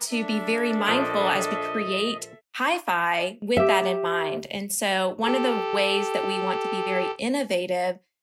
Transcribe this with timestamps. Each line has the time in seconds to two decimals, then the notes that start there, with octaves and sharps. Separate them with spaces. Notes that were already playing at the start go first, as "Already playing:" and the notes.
0.13 D4 A4 E5
0.87 A#1 F3 D#5 G5
3.57 G4 E5
5.24 G4 A4